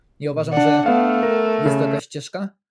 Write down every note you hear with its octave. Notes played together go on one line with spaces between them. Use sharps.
D4 D5 F#5
A3 B3 F5
A#4
C#3